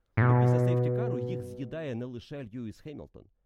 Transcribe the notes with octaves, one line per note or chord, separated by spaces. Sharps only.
A2
B2